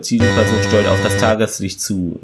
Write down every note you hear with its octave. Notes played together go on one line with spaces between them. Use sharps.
G2 B4 A#6